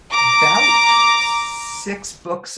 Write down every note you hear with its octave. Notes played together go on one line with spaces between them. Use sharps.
A#5 D6